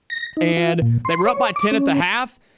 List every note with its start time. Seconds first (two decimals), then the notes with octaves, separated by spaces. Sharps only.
0.10 A#6
0.37 D#4
0.57 F4
0.82 A#2
1.05 C6
1.25 C#5
1.56 D6
1.71 C#4